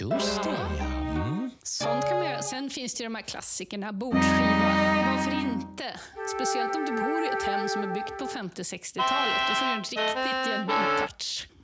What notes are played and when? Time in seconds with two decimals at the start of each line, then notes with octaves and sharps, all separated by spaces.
0.11 G3 G#3 C5 E5
0.80 D#4 G5
1.15 F#4
1.80 C#3 G#4 D5
4.12 F2 G3 D#4 D#5
6.14 G4 A4 G5
9.00 E5 G5 C6
9.97 A3 D#5
10.16 C4
10.69 D3 C#4 A4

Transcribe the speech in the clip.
just det ja. Mm. Sånt kan man göra. Sen finns det ju de här klassikerna, bordsskiva. Varför inte? Speciellt om du bor i ett hem som är byggt på 50-60-talet. Då får du en riktigt genuin touch.